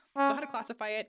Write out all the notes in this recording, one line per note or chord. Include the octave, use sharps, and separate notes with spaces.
C#4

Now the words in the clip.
So, how to classify it?